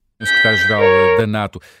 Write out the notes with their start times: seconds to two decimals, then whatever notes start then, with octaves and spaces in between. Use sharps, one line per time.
0.23 G6 B6
0.77 A#4 C#5